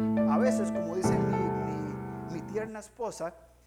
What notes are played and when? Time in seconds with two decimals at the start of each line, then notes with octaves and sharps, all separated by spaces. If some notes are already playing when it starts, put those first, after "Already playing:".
Already playing: A2 A3 A4
0.17 D5
0.46 E5
0.75 D5
1.04 E2 C3 G3 A4
1.33 A4
1.62 A4